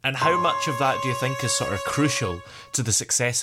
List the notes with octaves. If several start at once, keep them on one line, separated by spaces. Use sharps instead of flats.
C#5 C6